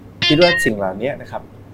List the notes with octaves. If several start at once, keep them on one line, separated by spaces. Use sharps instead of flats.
F4 F7
C5
A#6